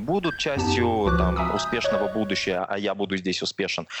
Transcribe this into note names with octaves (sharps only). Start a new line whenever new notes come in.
G6
F#2 B3 D#4 G4 A5
C#2 F3 F#4 B4 D6 F#6
E5 G#5 A#5 B5 D#6 E6
C#2 D#6 G6
C#5 D#5 C#6 F#6